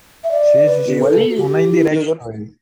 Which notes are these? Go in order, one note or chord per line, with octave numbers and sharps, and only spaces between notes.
E5
D5
B4
A4
F#4
G4
E4